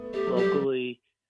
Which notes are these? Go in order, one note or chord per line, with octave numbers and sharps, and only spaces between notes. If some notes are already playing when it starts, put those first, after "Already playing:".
Already playing: A3 B3
A3 G4
F#3
G3 G4